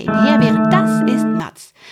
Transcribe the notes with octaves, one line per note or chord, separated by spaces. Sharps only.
G#3 A3
D#3
D#3
D#4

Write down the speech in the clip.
ihm her wäre, das ist Mats.